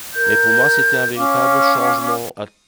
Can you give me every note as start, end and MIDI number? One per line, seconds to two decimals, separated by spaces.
0.14 1.06 70
0.14 1.06 91
1.17 2.14 61
1.17 2.14 73
1.17 2.14 77
1.17 2.14 86